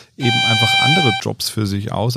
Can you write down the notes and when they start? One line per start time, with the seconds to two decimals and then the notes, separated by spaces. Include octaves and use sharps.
0.23 G5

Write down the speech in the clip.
eben einfach andere Jobs für sich aus.